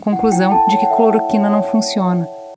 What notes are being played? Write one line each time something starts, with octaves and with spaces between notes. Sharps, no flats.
E4 F#5
E4 G5
A4 A5
C#5 G5
F#5
A4 E5
E4
C#5
C#5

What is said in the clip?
conclusão de que cloroquina não funciona.